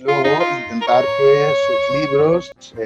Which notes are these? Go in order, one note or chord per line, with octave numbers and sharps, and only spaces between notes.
F4
D#4
F4
A#4
C#5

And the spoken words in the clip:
luego intentar que sus libros